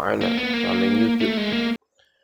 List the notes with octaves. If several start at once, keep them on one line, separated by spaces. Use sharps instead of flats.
A#3
B3
A#3
A3
G#3
A#3